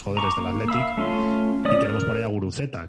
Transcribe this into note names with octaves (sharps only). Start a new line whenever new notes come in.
A#5 C#6 D6
A#3
E5 F5 B5 E6
A3 C#4 F4 C6
C#4 D5 D#6
A#4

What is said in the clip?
jugadores del Athletic. Y tenemos por ahí a Guruceta,